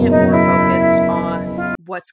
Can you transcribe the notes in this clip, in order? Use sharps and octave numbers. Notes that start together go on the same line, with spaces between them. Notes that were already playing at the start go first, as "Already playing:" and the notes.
Already playing: F#1 E2 B2 F#3 A#3
D#4
E4
F4